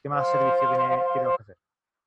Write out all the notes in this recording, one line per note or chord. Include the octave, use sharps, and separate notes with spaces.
C5 F5 C6
C5 F5 C6